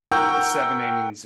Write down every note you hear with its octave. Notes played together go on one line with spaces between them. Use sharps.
A#4 F#5 G5 C#6 E6 G6